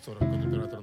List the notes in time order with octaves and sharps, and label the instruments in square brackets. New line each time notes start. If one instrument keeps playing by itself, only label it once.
[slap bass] F2 C3 D#3 G#3 [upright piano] E4
[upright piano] F4